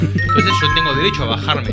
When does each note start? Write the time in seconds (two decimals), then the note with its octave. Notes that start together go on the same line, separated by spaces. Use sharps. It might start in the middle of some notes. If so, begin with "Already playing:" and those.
0.18 A#6
0.29 E6
0.39 C#7
0.50 C6
0.61 G#6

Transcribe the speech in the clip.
Entonces yo tengo derecho a bajarme.